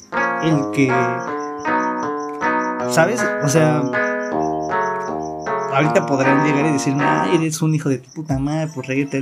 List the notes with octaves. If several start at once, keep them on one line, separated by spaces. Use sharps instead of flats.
F3 A#3 C#4
G#2
F3 A#3 C#4
D3
F#3 B3 D#4
D3
F#3 B3 D#4
B2
G#3 B3
B2
G#3 B3
D#2
C#3 F#3 A3
D#2
C#3 F#3 A3
A#2
F#3 B3 D#4 G4
A#2
F#3 B3 D#4 G4